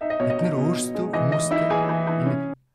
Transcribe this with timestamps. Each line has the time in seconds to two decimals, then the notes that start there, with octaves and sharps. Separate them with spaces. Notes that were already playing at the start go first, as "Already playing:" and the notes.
0.01 D#4 E5
0.10 D#5
0.20 B2 C#5
0.30 D#5
0.38 D#4
0.57 B2
0.76 B2
0.95 G#3
1.13 E3 D#5
1.32 E3 D#5
1.51 D#4 E4 E5
1.70 E3 G#4 G#5
1.89 E3
2.07 E3
2.26 C#4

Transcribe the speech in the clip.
бид нэр өөрсдөө хүмүүстэй энэ